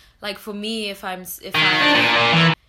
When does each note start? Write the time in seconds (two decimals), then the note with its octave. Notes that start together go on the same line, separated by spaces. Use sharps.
1.55 D#3
1.81 D4
1.95 A#2
2.17 A#2
2.33 E3